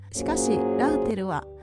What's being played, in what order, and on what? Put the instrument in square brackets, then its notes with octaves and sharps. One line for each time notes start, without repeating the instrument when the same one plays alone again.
[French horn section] A#2 F#3 A#3 C#4 G#4 C5